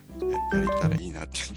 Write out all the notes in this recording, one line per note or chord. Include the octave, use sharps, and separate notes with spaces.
F#4
A5
G#1 G3 G4 G6
D5 C6
G#2 D#3 E3